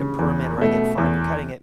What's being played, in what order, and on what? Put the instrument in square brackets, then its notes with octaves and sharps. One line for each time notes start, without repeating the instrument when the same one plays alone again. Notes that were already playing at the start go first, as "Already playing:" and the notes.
Already playing: [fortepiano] C#3
[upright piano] E2
B2 A3
E2